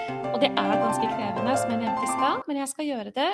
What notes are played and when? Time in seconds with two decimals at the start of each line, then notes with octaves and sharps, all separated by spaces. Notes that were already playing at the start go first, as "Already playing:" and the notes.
Already playing: A4 F5
0.08 C3
0.24 C3 D5
0.41 G3
0.57 D4 F5
0.64 G5
0.72 C3 D5
0.81 C6
0.89 C3 A5
1.00 A5
1.06 A3
1.11 F5
1.21 A2
1.36 A2 C5
1.45 D5
1.53 A2 F5
1.70 A2
1.87 C4 A5
1.97 C6
2.03 C4
2.09 D6
2.18 C4 C6